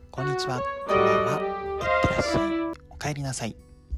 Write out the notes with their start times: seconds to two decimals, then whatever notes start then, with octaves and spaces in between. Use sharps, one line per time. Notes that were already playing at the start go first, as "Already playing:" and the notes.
0.18 F#4
0.56 C#5
0.88 F#3 G3 F#4 A4 D5 D#5
1.39 G4
1.81 C5 D#5 F5
2.23 E4 D5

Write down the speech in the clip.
こんにちは。こんばんは。いってらっしゃい。お帰りなさい。